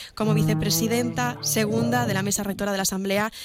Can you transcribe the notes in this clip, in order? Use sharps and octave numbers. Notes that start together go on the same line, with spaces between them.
A2 D#3
A2 E3
A2 D3
A#2 D3